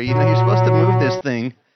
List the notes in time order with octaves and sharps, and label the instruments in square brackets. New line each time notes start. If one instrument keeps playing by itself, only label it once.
[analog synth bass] A#2 [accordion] F#3